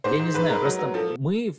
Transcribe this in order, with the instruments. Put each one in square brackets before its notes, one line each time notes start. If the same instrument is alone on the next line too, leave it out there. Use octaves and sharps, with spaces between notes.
[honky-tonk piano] G#2 C5
G#2
G#2 B4
G#3 A#4
F#3
F#3
F3 A4